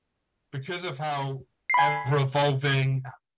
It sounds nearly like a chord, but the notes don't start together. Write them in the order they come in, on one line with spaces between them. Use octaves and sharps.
C7 B5 G#5